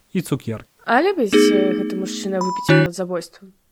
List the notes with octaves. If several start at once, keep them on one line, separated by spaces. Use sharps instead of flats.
A3 B3 D#4 G#4
B5
D#3 D4 E4 F#4 C#5 F#6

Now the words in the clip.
і цукер. А любіць гэты мужчына выпіць перад забойствам.